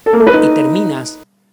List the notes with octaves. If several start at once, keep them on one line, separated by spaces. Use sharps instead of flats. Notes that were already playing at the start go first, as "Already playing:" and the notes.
A4
A#3
A3
B4
D#4